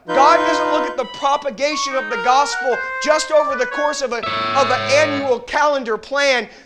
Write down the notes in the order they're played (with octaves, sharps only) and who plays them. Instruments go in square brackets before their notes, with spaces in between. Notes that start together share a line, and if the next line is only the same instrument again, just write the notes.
[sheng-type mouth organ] D#4 F4 B4 G6
B5
[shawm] C#6
D#4
A#4
F#5
C5
D5
B4
C#5
[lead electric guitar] C#5 E5